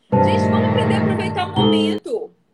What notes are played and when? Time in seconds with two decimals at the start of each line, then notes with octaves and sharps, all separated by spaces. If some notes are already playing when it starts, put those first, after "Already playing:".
0.12 G2 A#2 D#3 A3 B4 C5 A5
1.56 G#2 G#4 A4 G7